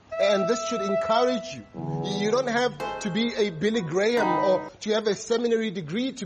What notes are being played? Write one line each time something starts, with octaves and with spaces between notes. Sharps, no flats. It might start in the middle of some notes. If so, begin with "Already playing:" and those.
E5
E2 D3 F#3
G#3 A3 C5 G#5
F#4 B4
G2 D3 E3 D#4 B4 F#5 G5 B5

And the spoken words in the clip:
and this should encourage you. You don't have to be a Billy Graham or to have a seminary degree to